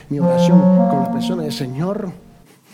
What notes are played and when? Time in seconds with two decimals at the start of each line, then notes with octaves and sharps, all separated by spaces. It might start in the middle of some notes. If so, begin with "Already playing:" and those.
0.20 F3
0.49 F#3
0.78 A#3